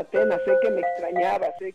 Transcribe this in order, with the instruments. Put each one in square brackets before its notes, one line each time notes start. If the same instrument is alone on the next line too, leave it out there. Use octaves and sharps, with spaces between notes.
[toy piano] C5
C5
F5
F5